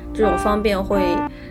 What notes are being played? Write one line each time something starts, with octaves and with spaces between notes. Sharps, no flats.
G4
D4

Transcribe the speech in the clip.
这种方便会